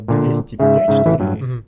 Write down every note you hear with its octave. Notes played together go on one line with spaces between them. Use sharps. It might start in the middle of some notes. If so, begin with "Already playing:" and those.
A#2 D3
G#2 C#3 E5
G#2 C#3
A1 E3 E4
G2 F#3